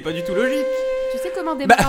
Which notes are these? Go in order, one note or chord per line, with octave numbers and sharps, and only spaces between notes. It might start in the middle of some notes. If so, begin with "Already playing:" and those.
C5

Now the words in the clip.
pas du tout logique. Tu sais comment démarrer Bah.